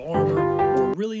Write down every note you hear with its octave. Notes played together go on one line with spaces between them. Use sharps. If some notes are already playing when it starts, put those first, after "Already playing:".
G2 D3 G3 G4
F4
G4